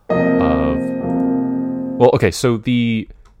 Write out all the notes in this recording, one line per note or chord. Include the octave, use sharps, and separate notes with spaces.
F2 C3 F3 A#3 D#5
F2 C3 F3 A#3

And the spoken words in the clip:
of. Well, okay, so the